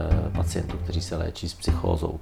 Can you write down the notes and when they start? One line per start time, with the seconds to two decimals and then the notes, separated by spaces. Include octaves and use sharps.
0.11 G2
0.35 E2
0.69 F2
1.68 E2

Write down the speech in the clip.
pacientů, kteří se léčí s psychózou.